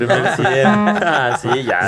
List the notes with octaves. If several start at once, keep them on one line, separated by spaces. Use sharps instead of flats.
G#3